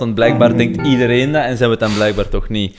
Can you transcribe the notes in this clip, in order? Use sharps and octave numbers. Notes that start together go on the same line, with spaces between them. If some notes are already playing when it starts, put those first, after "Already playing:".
D#4 D5 F#5 G5
E3 F#3 A#3
A#1 B2 G4 A5 F6 C#7